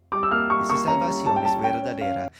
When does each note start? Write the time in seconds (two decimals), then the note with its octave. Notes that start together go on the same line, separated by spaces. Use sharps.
0.12 G3 D6
0.23 E6
0.31 A#3 F6
0.50 G3 C#6
0.69 A#3 C#6
0.87 C#4 A#5
1.07 G3
1.25 G3 A5
1.36 G5
1.45 G3 A5
1.64 C#4 G5
1.82 C#4
2.01 C#4 F5